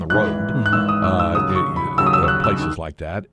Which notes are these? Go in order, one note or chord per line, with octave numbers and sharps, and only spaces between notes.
G#1 G#2 E3 F#6
F#6
G#1 G#2 E3 E6
D#6
E6
E6
D#2 C#3 F#3 D#6
C#6
B5
D#2 C#3 F#3 E6
D#6
E6
E6
F#6
E6
D#3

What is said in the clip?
the road, uh, uh, places like that.